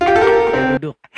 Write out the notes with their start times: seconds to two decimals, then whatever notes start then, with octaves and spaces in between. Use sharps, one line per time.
0.01 F4
0.07 G4
0.16 A4
0.21 G4 A#4
0.53 C4